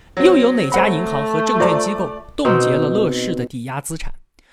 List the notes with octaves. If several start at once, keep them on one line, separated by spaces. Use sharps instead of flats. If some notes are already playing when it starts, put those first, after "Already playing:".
F#3 C4
A3 C5 F#5 B5
F4 C5 D5 A#5
B2 C4 D#4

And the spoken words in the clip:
又有哪家银行和证券机构。冻结了乐视的抵押资产，